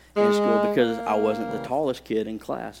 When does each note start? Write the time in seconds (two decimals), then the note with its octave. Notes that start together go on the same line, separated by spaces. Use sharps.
0.16 G#3
0.79 A#3
1.42 C#3 E3 G3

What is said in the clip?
in school because I wasn't the tallest kid in class.